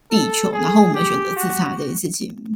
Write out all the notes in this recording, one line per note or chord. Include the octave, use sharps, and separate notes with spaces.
A4
G#4
G4
F#4